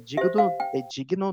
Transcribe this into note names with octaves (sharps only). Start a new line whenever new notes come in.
G4 C5 E5
F5
G5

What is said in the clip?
digno do, é digno